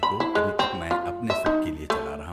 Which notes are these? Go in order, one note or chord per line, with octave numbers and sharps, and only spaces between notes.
B5
E4
G#3
C4
F4
E5
D#4
A3